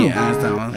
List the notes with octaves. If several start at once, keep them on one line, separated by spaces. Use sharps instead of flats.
C#3 G#3 B3 D#4 G#4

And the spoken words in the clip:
vio. Ah, estamos.